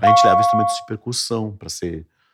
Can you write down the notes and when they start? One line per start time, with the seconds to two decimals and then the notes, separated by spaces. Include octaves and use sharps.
0.04 F5 C#6